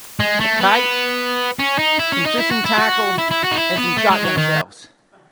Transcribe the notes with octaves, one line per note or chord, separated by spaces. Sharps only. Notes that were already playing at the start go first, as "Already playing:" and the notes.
G#3
A3
B3
C#4
D#4
E4
C#4
D#4
E4
F#4
E4
F#4
E4
E4
F#4
D#4
E4
B3
A3
G#3
F#3
D#3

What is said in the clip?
a kite, some fishing tackle, and some shotgun shells.